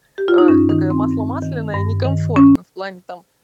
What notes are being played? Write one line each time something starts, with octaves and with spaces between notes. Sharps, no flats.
G4
F4
D#4
G2 C#4
D#3 D#4
D#3
C4
G2
D#3
G2
D#3
C#4